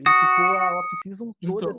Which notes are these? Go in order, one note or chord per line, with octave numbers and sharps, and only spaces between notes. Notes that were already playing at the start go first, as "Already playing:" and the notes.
F#4 D#6 C#7